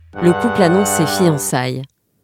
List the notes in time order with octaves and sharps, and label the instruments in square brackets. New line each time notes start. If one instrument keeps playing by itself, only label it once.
[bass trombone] G2 [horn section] G#4 F#5